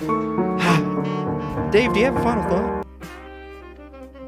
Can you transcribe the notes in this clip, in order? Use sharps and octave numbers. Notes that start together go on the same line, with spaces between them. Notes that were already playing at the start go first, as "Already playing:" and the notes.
Already playing: D#3
A3 C#6
F#3
D3 C#6
D3
D#2
D#2
F3 C6
D#2
G3